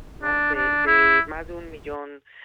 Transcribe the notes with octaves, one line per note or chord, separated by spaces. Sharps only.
D4
D4
E4